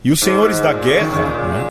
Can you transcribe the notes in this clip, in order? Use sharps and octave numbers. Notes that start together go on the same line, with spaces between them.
G#2
G#2
A#2
C#3
D#3
C#3
A#2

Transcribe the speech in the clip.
E os senhores da guerra, não é?